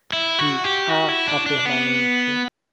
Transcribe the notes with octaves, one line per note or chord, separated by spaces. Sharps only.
E4
F#4
G4
F#4
E4
D4
D4
B3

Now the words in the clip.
que há a permanência,